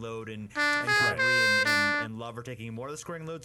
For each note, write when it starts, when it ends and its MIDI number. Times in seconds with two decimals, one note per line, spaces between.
0.57 0.82 62
0.88 1.09 68
1.19 1.63 72
1.65 2.01 62